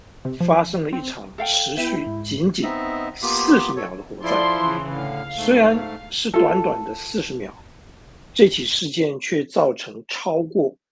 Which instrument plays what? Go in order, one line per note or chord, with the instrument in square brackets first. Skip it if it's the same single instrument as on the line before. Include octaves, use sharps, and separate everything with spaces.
[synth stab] C3
F3
C4
[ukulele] A4 F5 G5
[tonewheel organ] B3 G5 [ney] E4 [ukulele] E5
[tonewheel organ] G#2
[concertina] B3 C4 D#4 D#5 E5
A#3 B3 F4 G4
A4 C#5
[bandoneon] F3 E4 [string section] A4 D5 C6
[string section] C#3 E3
[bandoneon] A2 D3 [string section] F5
[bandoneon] G#2 A3
[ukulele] F4 A4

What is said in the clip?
发生了一场持续仅仅四十秒的火灾。虽然是短短的四十秒，这起事件却造成超过